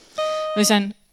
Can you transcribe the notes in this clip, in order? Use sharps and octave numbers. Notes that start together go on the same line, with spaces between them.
D#5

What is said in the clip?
We zijn